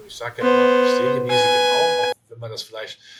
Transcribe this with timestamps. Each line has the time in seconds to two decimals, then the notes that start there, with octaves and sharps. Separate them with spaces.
0.41 B3 C5
1.28 B4 G#5